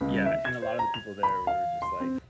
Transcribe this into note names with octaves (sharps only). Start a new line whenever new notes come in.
C#2
E5
G#6
C5
A#5
F7
B5
F5
C6
C4